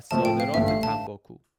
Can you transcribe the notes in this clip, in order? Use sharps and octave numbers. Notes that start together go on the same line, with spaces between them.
A2 F3 A3 C4 A5
G5
F5
A1 G2 D3 A3 E5
F5
A5